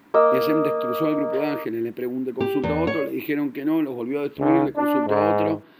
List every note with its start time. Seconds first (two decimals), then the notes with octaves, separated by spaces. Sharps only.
0.14 A#3 D#5 E6
2.40 G4
2.63 E2
2.87 C#5
4.38 C#2
4.76 D4
5.06 G#2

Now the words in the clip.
Y Hashem destruyó al grupo de ángeles. Le pregunté, consultó a otro, le dijeron que no, los volvió a destruir, le consultó a otro.